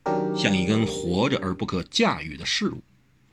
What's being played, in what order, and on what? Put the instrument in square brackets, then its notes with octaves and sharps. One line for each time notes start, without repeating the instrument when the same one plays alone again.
[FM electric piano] D#3 F#3 C#4 D4 G4 A#4